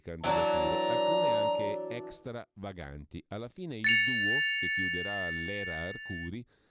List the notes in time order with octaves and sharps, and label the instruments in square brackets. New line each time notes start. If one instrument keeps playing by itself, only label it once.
[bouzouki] E3 F#3 D4 [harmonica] A#5
[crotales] A6 C#7 F7